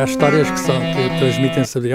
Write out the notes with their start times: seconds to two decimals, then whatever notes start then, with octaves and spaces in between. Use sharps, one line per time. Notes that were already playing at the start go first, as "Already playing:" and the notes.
Already playing: C4
0.20 G3
0.43 F#3
0.65 E3
0.80 E3
0.95 F#3
1.10 E3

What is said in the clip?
Há histórias que, são, que transmitem sabedoria.